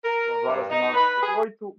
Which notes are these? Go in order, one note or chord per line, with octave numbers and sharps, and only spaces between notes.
A#4
G2
D#4
B4
G#4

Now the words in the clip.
2 horas e 9,58.